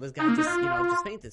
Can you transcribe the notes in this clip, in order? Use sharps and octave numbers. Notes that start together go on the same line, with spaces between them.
D#4
A#3
D#4
F4